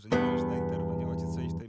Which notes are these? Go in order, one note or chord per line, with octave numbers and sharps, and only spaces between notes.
E2 G2 B3